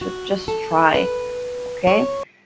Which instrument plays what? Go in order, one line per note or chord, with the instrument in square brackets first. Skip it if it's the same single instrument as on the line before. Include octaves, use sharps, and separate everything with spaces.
[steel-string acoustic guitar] F#4
A4
B4
C#5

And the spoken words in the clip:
to just try, okay?